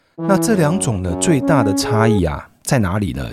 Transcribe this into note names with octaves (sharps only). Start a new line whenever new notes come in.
E3
F#2
F#2
C#4
G#4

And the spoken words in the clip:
那这两种呢最大的差异啊在哪里呢？